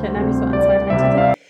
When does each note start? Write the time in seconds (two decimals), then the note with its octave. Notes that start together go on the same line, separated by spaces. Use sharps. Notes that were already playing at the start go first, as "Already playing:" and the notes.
Already playing: D2 C5
0.16 C3 G3 C4
0.53 C2 D5
0.90 C3 G3 C4 E5
1.18 F5